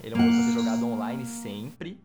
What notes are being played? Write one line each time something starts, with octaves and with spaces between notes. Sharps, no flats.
A#3 F#5